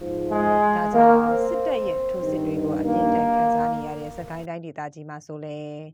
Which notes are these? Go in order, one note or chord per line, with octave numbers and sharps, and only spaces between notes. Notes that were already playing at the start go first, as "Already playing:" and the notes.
Already playing: G#2 F3
G#3
A#3
C4
G2 D#3
A#3